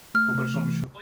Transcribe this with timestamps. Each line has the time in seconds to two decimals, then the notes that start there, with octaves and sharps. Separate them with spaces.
0.15 A3 F6
0.35 C3
0.54 E3